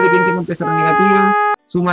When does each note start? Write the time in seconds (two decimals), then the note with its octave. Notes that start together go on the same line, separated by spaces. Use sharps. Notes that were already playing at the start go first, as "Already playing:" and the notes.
Already playing: A#4
0.62 G#4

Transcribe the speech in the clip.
de quien entre con PCR negativa, suma